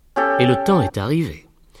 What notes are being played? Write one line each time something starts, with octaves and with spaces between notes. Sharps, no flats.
C#4 G4 A4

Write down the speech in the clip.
Et le temps est arrivé